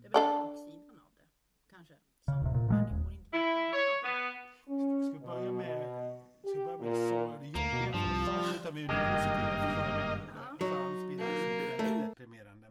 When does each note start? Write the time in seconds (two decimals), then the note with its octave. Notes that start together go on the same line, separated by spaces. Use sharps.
0.14 D4 A4 D5
2.28 C#3
2.42 D1 C3
2.54 A#2
2.69 A#2 F#3 G#3
2.91 D#1
3.33 E4
3.73 C#5
4.03 B3
4.69 C#4
5.22 B2
5.63 B2
6.45 G4
6.80 A#2
7.55 D2 A#3
7.73 B2
7.94 G2 F3
8.06 C2
8.27 G3
8.89 F#1 G2 D#3 G#3 A#3 G4 D#5 G5
10.61 F#3 D#4
11.19 A#3
11.79 A3